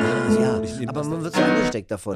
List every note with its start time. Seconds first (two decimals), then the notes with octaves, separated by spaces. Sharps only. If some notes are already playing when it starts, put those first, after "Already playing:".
Already playing: B2 G#3 A3 C#4 F4
0.28 A3
1.33 F#2 D#3 F#3 B3 D#4